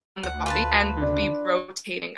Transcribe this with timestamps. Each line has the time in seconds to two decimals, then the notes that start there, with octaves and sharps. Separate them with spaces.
0.23 D2 F#5
0.46 F4 B4 A5
1.02 D4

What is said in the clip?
on the body and be hmm rotating